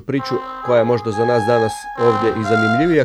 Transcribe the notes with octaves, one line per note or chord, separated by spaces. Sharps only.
C4
G#4
G#5
C4
F5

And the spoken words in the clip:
priču koja je možda za nas danas ovdje i zanimljivija